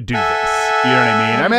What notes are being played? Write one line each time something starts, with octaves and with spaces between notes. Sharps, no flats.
A4 E5 F#5 G#5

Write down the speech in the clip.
do this? You know what I mean? I Mm. mean,